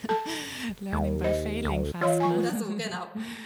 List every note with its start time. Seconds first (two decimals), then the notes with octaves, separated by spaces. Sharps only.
0.09 A4 A5
0.92 D#2
1.23 C5 D#5
1.65 D2
2.01 E3 F4 C#5 D#5
2.20 G#5 C#6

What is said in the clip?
Learning by Failing fast, ne? Oder so, genau.